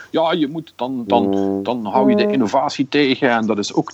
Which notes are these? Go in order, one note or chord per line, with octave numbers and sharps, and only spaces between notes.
G2
G#3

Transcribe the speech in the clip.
Ja, je moet dan, dan, dan hou je de innovatie tegen en dat is ook